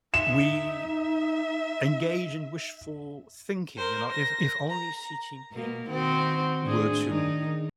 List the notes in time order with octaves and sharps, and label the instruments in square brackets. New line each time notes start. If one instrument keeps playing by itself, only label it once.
[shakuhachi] D#4 [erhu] E5 [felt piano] E7
[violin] A#4 C5
A#6
A#5
[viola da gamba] B2 A#3
D#3 C4 F#4
A2 D4 G#4
D#3 D#4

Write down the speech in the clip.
we engage in wishful thinking. You know, if, if only Xi Jinping were to